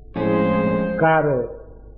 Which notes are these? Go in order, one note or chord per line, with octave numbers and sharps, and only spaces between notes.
F2 A2 G#3 C#4 C5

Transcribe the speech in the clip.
कार